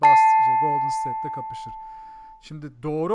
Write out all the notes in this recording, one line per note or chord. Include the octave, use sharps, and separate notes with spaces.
A5 C7